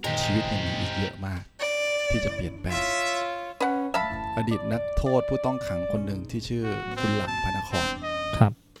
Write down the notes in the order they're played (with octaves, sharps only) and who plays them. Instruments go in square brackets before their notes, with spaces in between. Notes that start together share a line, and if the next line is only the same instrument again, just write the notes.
[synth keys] F#2 A#2 D#3 [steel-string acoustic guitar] G#3 C4 G#4 [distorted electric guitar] G4 A#4
[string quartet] D5
[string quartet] F4 C#5 [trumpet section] E5
[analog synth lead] C#4 [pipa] B4 F#5
[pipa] E5 F5 B5 [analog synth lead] A5
[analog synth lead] D5
D5
[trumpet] F#4
C4
A5
C4
D#5